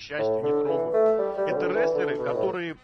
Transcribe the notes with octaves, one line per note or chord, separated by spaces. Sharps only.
A2
D3
E3
A3
G3
G3
B2
D3
E3
D3
B2
A2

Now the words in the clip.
счастью, не трогаю. Это рестлеры, которые